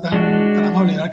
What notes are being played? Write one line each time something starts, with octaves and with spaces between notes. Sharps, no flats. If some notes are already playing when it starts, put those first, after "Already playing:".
G#3 D4 F#4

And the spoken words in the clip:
tan, tan amable, ¿verdad?